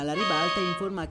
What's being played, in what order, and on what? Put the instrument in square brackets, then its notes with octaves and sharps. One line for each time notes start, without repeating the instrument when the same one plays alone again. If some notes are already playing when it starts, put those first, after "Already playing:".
[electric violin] C#5 D#5